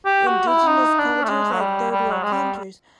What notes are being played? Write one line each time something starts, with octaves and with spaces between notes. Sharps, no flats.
G4
F#4
E4
D#4
D4
A3
G#3
F#3
G3
G3
F#3
G#3
G3